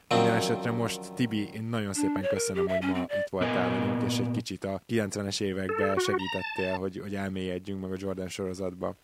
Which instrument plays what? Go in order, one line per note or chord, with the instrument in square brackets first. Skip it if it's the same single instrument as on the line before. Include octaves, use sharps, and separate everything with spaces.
[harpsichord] F#2 D3 D#3 F3 C4
[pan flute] D4
C#5
A#4
G4
E5
C#4
C4
D5
[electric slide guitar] A#2 B3 A#4 D#5 G#5
[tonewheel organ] A4
F#4
A#5
A5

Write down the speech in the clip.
Minden esetre most, Tibi, én nagyon szépen köszönöm, hogy ma itt voltál velünk, és egy kicsit a 90-es években segítettél, hogy, hogy elmélyedjünk meg a Jordan sorozatba.